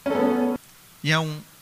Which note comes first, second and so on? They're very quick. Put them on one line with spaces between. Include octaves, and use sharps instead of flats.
C#4 A4 B3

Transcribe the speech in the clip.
E é um,